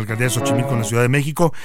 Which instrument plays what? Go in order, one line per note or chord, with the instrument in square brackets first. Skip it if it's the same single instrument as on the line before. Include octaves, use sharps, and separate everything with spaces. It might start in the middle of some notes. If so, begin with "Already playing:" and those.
[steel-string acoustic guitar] F#3
E4
[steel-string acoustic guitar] E2 [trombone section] C#3
[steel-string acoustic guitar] C#3
G#3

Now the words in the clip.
alcaldía de Xochimilco en la Ciudad de México.